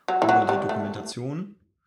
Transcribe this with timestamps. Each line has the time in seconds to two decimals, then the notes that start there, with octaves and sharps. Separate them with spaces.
0.08 F#3
0.22 E3
0.29 F#3
0.49 G3
0.69 A3